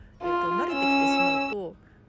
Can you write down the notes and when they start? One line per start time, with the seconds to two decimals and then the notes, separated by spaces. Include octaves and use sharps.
0.23 F4
0.73 C#4 E6